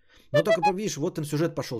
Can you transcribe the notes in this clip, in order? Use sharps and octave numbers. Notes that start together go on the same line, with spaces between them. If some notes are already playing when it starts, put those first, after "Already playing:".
D5
E5
G#5